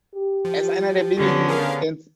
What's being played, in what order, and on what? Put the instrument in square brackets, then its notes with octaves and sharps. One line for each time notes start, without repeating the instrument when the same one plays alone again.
[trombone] G4
[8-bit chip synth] F3
[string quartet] D3 [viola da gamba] B3 C#4
[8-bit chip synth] G#4 A#4 F5